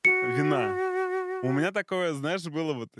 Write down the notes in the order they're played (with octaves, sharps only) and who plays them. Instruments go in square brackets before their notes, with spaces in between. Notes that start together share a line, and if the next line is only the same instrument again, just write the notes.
[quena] F#4 [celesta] C#7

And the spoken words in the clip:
вина. У меня такое, знаешь, было вот...